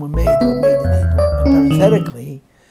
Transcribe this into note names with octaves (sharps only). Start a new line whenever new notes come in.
A1
E5
B3
C#5
F2
E2
D5
D2
C#4
D#3
E3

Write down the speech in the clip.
were made, they were made in Hebrew. And parenthetically,